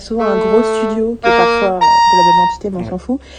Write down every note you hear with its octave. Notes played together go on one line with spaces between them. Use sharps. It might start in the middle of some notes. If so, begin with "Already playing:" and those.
A3
A#3
A#5